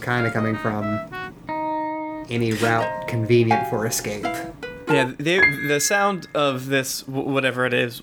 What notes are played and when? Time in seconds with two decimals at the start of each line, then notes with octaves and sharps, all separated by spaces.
0.18 F5
0.37 D#5
0.53 D#4
0.81 E5
1.12 F#4
1.49 D#4
2.61 D#4 F4
2.78 C5 D#5 A#5
3.51 F#4 G4 F5 G#5
4.23 E4 B4 F5
4.63 B4
4.87 F4 A#4 A5
5.38 G#6 C7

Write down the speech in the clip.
kind of coming from any route convenient for escape. Yeah, they, the sound of this, whatever it is,